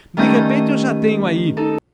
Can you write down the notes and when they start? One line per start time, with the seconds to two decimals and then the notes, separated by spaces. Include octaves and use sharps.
0.17 D#3 G3 A3 C#4 D#5 G6
1.57 D#4 A4